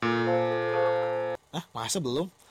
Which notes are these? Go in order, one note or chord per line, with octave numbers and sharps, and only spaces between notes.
A#2 A4
C5 F5 A5
A4
C5 F5 A5